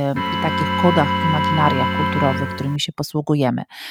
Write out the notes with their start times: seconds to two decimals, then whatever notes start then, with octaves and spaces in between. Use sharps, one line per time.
0.16 F#2 A3 C5 B5